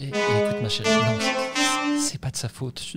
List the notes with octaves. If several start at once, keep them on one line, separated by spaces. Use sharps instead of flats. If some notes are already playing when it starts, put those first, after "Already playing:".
G#3 B3
A3 D4
A3 C4
C4 D4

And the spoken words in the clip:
écoute ma chérie, non, c'est- pas de sa faute.